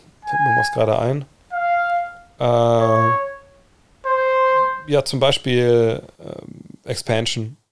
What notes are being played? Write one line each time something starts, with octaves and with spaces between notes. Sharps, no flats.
G#5
F5
C#5
C5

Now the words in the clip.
fällt mir irgendwas gerade ein. Äh, ja, zum Beispiel äh, Expansion.